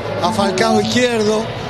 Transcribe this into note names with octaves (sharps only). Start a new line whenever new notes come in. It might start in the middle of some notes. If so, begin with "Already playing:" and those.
A3 A5
F#4
A3 F#5